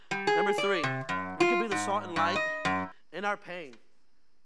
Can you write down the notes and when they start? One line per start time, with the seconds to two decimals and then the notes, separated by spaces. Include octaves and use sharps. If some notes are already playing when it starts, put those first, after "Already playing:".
0.11 G3
0.27 G#4
0.58 D5
0.83 C3
1.09 F#2
1.40 F4
1.71 G#2
2.16 G2
2.36 D#5
2.65 F#2